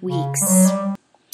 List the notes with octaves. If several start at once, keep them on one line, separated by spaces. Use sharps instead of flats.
C#3
G3
F#3
G3